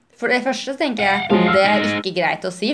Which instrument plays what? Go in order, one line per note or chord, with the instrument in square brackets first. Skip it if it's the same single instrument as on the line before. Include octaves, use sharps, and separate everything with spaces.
[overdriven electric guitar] F5 F#5
[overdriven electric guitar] F#2 F5 [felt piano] F3 F#3 G#3
[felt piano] E6 F6 C7
[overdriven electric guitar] G#3 D#4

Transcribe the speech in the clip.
For det første så tenker jeg det er ikke greit å si.